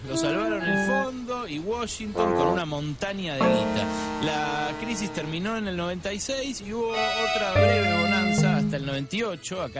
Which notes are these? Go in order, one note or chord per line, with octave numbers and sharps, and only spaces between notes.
E4
G3 G#5
F2
D#3 F#3 A3 C5
E5 F#5 D#6
G2 G#3 D5 F5
D#3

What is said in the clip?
Lo salvaron el fondo y Washington con una montaña de guita. La crisis terminó en el 96 y hubo otra breve bonanza hasta el 98 acá